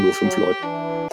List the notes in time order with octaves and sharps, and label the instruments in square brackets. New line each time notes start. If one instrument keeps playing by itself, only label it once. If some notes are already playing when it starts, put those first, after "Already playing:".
Already playing: [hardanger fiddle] G4
[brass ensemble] F#3
[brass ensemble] E3 [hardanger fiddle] D4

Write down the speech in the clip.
nur fünf Leuten.